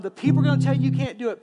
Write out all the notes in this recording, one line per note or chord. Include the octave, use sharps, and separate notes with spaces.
C3 E3 C4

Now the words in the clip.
The people are going to tell you you can't do it.